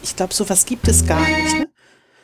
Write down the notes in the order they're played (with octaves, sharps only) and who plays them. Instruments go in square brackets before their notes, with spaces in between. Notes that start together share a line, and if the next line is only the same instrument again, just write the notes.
[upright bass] E2 F#3
[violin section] D#4 A#5 C#7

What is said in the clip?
Ich glaube, sowas gibt es gar nicht, ne?